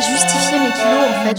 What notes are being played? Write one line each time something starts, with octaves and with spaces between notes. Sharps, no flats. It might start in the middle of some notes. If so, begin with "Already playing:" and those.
Already playing: F#5 A5
F3
C#4
C#4
A3 F5 G#5
C#4